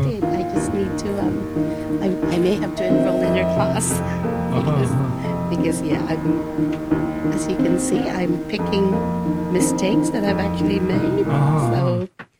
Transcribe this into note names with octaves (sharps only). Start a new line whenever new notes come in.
D#2 F4
D#2
D#3
D#3
D#3 D#4
D#3
D#2
D#3
D#3 C4
F2
C3
F2
F2 A#3
C3
C3
F2
D#3 C4
D#2
D#3
D#3
D#2
D#3
D#3 C4
D#3
D#3
F2
F2 A#3
D#3
D#3 C4
D#3
F2
D#3
C2 D#4
A#2
F4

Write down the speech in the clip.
I did. I just need to. Um, I I may have to enroll in her class because, Uh-huh, uh-huh. because yeah, I'm. As you can see, I'm picking mistakes that I've actually made. Uh-huh, So